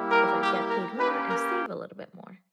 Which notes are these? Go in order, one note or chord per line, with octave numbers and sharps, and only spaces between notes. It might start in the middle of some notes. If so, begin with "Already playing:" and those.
Already playing: G3 A#3 E4 G4
A#4
G4
A#4
A#3 C#4 G4 B4
A#4